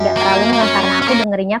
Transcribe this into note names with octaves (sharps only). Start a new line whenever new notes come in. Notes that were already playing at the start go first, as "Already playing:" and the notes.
Already playing: F#2
A#3
A#3
C#4
C#4
A#3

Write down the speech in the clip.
nggak terlalu nge karena aku dengerinnya